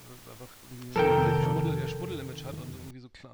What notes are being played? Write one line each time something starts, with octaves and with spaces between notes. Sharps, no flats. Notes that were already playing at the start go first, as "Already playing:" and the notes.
F2 C3 D#3 A4 A#4 G5